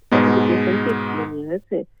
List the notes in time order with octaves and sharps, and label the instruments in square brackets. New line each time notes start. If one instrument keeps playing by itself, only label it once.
[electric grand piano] G#2 B2 G#3 B3